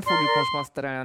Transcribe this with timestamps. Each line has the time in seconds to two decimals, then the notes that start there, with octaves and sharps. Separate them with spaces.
0.06 A#4 D5 C6
0.25 A#4 D5